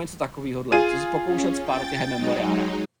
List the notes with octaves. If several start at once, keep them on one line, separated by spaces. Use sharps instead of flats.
F4 G#4 D#7
C#4
G5 A6
F#3 G#3 D#4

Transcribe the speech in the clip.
něco takového, co se pokoušet spát do těch memoriára.